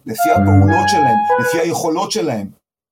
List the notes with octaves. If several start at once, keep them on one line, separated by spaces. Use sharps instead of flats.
F5
G2
G#5
B4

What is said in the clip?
לפי הפעולות שלהם, לפי היכולות שלהם.